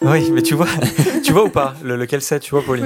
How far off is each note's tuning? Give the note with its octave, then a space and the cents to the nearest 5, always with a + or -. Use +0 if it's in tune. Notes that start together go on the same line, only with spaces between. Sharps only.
E4 +0 B4 +0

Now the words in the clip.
Oui, mais tu vois, tu vois ou pas le, lequel c'est, tu vois, Pauline?